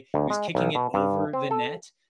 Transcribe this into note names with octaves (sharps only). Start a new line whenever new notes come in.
D2
G#3
B1
B2
G2
C4
A4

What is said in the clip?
He was kicking it over the net,